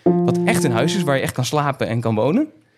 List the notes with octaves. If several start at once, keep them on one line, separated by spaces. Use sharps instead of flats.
F3